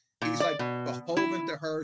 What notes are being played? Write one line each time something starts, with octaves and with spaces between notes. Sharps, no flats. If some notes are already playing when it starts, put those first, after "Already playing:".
A#2
D5
B2
E4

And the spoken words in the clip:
he's like beholden to her.